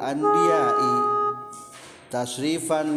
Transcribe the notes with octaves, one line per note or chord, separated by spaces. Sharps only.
G#4